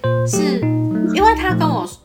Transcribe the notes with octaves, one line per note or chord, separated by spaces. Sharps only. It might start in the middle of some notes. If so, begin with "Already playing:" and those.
A#2 C5
F#3 A3 G4
A#2 D#4
F#3 A3
C2
A#2 F3 A3